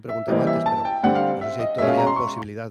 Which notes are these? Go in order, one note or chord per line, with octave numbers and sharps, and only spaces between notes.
E5
C3 E3 G3 A#3 D#5
E5
A5
G5
D3 G3 C4 F#5
F5
E5
D#5
B2 G#3 C#4 E5
F5
A#5
C6
C#6